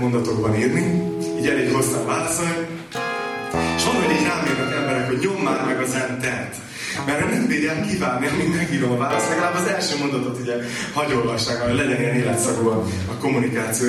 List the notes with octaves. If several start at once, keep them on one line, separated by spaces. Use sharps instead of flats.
E4 G#4
A#3 C4 G#4 G#5
E2 E3 A5 D6
A#4
F#3 A#3 F5 F6
G3 A#3 C#4 D#4 F#4 A4
D3 A#3 D#4 E4 F#4 G4
C#3 D#4 F#5
F#3 A4 C5
G#3
A2 G4 F5
G#1
C#3
F4
C4
A#3
F#2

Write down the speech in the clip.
mondatokban írni, így elég hosszan válaszolni, és van, hogy így rám emberek, hogy nyom már meg az entert. Mert nem bírják kívánni, amíg megírom a választ, legalább az első mondatot ugye hagyolvassák, hogy legyen ilyen életszagú a, a kommunikáció.